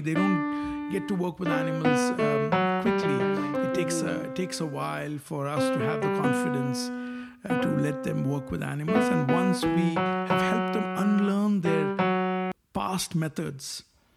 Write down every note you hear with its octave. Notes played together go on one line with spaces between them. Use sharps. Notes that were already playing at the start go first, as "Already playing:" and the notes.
D4
D4
C4
B3
A3
F#3
G3
G3
G3
D4
C4
C4
A3
G3
B3
B3
C4
A3
B3
B3
E3
F#3
F#3
G3
F#3